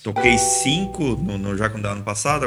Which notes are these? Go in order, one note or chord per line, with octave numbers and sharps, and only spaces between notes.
F#4 G4 B4 G5